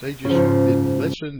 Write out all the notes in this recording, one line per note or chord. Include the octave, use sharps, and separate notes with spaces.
C#3
F3
G#2